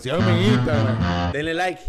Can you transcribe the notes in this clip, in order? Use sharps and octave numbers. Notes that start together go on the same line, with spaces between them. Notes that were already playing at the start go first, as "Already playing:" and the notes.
A2
B2
A2
F2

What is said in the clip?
Síganme en Instagram. Denle like.